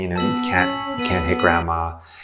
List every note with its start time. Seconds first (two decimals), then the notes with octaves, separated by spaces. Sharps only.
0.16 B3 A5 E6 B6 F#7
0.57 C#4 A5 E6 B6 F#7
0.98 B3 E6 B6 D#7 F#7
1.39 E6 B6 D#7 F#7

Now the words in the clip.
you know, you can't, you can't hit grandma.